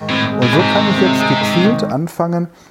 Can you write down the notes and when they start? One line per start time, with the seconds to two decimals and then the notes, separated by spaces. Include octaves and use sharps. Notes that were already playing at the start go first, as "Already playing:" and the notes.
Already playing: G#2 D#3 G#3
0.09 A2 C4
0.32 G#3
0.42 A2
0.53 G#2
0.60 C3
0.76 D#3
0.98 C4
1.19 G#3
1.41 G#2
1.64 D#3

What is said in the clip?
Und so kann ich jetzt gezielt anfangen